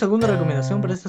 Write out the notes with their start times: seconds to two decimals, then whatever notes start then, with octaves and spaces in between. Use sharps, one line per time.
0.21 C3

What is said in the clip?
alguna recomendación para esta